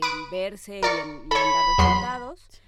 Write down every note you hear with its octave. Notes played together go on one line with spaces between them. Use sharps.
B4 D#6 D7
A#4 D5 C#6
A4 C#5 B5
E2 F#3 C6